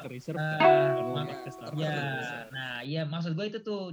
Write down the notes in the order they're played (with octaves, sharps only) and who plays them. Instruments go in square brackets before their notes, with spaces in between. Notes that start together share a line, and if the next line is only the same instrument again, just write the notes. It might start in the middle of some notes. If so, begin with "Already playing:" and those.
[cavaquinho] D#4 E4 F#4